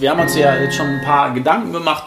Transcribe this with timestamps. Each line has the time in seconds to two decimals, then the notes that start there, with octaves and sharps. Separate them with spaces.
0.18 C#3 F3 C4 A#6
0.48 G#6
0.78 G#6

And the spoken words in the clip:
Wir haben uns ja jetzt schon ein paar Gedanken gemacht.